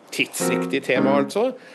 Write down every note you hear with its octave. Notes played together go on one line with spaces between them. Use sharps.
F3 C4 F#4 A#4
C3 D#3 G#3 C#4